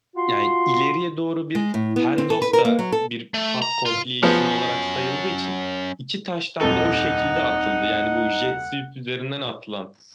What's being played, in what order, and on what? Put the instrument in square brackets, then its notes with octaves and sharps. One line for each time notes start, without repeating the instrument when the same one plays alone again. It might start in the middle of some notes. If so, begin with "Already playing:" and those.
[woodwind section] F4 F#4 C6
[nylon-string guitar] G#3
A2
B3
C4
A4
B4
A#4
A#3
F#3
A4
[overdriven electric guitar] A3
A#5
F4
[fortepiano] F3 B3 [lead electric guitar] F#3 C#4
[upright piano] D#1 F2 A4 [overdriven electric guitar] D#4 [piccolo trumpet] F#5